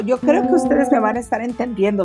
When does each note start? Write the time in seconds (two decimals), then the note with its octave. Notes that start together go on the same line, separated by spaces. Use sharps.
0.23 B3
0.44 C4
0.65 B3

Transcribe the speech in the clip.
Yo creo que ustedes me van a estar entendiendo.